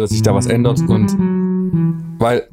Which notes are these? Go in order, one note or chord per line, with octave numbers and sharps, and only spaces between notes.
A2
B2
C3
E3
F#3
G3
F#3
E3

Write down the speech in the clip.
dass sich da was ändert und weil